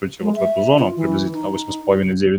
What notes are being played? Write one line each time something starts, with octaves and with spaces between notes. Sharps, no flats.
G#3
E5
F4
E3
D#4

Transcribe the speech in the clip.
уйти вот в эту зону, приблизительно 8,5-9